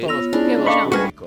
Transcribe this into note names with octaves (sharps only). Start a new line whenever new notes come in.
B3 F4 C#5 E6 A#6 F7
C#4 D4 E4 G#4
A4 D#5 F5 A5 B5 C#6 D6
G3 F#4 G#4 A#4 B4 G#5